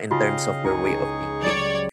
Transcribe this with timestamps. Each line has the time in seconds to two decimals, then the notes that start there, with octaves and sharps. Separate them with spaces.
0.11 C#3 D#4 F4 F#4 D#5 F5 G5
0.64 C#2 D#4 E4 G#4 C#6
1.42 F#3 G3 C#5 D5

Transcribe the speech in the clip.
In terms of your way of thinking.